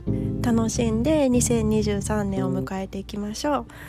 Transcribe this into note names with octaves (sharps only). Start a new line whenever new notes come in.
A1 G#2 C3
D#1 C#2
D#1 D2
C3